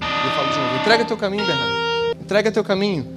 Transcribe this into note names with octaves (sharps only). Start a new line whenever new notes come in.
D4 D#5
A#4